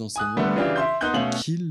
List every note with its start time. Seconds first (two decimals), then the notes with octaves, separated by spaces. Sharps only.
0.16 G#5 D#6 F#6
0.37 D3 G3 A3 B3
0.56 C#3 E3 D4 F4 G4
0.76 E5 C6 G6
1.01 B3 D#4 C6 F#6 G6 G7
1.14 B2 A3 C#4 F5 F#7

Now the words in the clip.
enseignants qu'ils